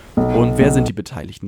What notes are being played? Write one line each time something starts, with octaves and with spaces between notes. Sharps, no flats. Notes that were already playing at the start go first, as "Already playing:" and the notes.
B1
B1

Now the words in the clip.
Und wer sind die Beteiligten?